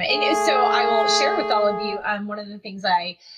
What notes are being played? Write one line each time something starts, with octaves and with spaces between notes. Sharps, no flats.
A3 G#4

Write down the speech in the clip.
And so I will share with all of you um one of the things I